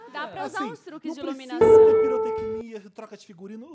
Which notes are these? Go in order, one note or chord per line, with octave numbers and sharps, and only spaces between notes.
A4